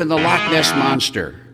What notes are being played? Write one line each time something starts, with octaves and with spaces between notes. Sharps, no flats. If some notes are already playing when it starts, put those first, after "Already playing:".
F2
B2
G#3
E3
E2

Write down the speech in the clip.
in the Loch Ness Monster